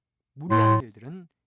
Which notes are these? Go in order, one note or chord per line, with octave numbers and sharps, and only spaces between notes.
A2 C6